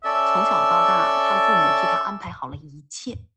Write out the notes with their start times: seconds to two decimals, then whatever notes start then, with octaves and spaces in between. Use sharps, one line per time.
0.04 C#4 A4 D5 E5